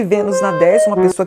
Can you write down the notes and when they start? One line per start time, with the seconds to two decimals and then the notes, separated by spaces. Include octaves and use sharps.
0.12 G#4
0.30 C5
0.71 D#5
0.95 F#3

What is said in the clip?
e Vênus na 10, uma pessoa